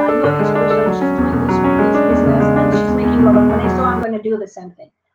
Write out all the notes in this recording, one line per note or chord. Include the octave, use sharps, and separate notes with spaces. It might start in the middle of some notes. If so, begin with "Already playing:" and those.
Already playing: D4
A4
D3
G#3
D4
A4
F#3
C#4
E2
B2
F#3
C#4
G#3
D4
E2
C#3
G#3
D4
G#3
E2
E2
B2
G#3
E2
F#3